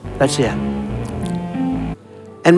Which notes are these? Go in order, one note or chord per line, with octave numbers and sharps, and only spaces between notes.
G1
D3
C#2
A#1
E1
F3
C4
A1